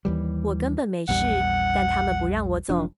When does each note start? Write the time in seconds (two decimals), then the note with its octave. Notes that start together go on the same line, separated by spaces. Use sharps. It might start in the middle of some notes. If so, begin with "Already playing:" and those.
0.05 D#2 E3 G3
1.09 A#1 E2 G3 F#5
2.69 F1 F3 D4